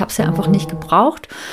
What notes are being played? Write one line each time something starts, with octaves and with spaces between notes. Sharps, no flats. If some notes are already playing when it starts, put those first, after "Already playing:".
D#3
E3
D#3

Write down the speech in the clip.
habe sie einfach nicht gebraucht.